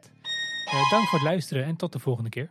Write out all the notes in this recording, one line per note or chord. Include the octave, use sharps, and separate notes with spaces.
A#6
G#5 B5 C6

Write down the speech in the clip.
eh, dank voor het luisteren en tot de volgende keer.